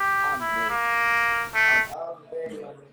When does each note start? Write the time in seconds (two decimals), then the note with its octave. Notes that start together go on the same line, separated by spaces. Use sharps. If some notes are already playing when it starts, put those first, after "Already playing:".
Already playing: G4
0.41 E4
0.70 A#3
1.55 A3